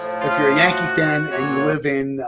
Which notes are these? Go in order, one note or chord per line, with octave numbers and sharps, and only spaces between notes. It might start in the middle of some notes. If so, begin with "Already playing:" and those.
Already playing: A2 F3
F4
F#4
A#2 F#3 C#5